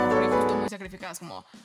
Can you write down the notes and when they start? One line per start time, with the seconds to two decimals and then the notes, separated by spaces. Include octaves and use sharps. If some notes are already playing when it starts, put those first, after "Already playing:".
Already playing: G#2 F#3 B3 B4 D5
0.11 A4 C#5
0.31 G#4 B4